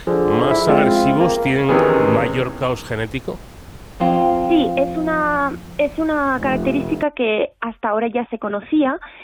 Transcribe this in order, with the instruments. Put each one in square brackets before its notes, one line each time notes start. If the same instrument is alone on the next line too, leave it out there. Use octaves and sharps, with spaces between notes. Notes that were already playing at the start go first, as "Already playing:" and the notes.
[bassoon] D3 [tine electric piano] F3 G#4
[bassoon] E4
[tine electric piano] G#3 C4 [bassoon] F4
[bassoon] A#3
[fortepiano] C3 D#3 E3 B3 C#4 G#4
[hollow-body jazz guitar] F2 C4 F4
[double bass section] F1